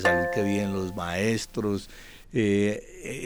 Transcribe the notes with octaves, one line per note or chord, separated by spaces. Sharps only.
F3 A6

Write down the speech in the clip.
salud que viven los maestros. Eh,